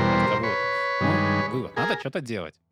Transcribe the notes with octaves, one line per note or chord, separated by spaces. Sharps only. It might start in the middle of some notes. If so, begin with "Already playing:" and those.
Already playing: E2 B2 G3 A#4 C5
B4 C#5
G2 D#3 G#3
G#4 A#4